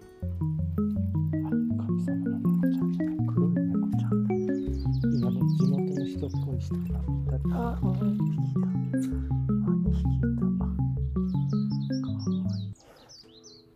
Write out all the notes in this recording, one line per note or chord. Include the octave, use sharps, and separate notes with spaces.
F2
D#3
F2
G#3
F#2
D#3
D#4
A#3
G#2
F3
C#4
A#3
F3
C4
F3
D#4
A#2
F3
C#4
G#3
A#2
G#3
F#4
C#4
C2
C3
A#3
F#3
D#3
F#3
F#4
C#4
F2
C#3
F2
F3
C#2
C#3
C#2
F3
C2
C3
G#3
D#3
C3
F#3
C3
C4
C#2
C3
G#3
F3
C#2
C3
A#3
F#3
C#2
C3
C#2
F#3
C#3
G#3
C#3
C4
G#2
F#3
G#2